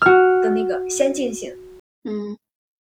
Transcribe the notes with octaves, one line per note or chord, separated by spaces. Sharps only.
F#4 F6